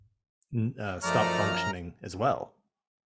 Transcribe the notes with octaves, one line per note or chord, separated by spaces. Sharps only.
F#2 F3 A3 D#4 D5 A#5 F6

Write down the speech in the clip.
uh, stop functioning as well.